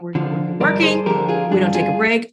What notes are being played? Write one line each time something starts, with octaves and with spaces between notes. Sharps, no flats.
D3 F3
G2 A#4 D5
G#4 C5
D3 F3 G4 A#4
F4 G#4
G2 D4 F4
F4 G#4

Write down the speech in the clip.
working, working, working. We don't take a break.